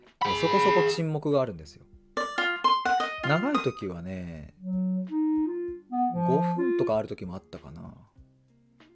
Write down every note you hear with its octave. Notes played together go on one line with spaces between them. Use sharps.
G#4 B5
D5
F4
C6
F#5
D#5
F4
D#6
F#3
D#4
F4
B3
F3
F4